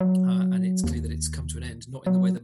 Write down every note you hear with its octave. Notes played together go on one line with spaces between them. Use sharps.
F#3
D#2
F#3